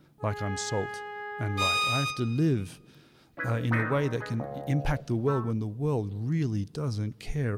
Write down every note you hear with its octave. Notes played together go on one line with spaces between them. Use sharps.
G#4
D#6
C#4 D#4 E4 B4
D#3 A3 B3 C4 D4 D#4
G#4 B4 D#5
C#2
A3 A5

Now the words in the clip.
like I'm salt and light. I have to live uh, in a way that can impact the world when the world really doesn't care